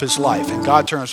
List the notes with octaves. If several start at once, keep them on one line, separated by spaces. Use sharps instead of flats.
D4
D3 C#4
D4
F3
D4
G2 E4
D4
D4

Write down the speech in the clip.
his life. And God turns